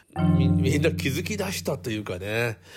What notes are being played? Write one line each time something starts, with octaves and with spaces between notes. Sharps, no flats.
F#2 D#3 F3 D4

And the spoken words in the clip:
み、みんな気づき出したというかね、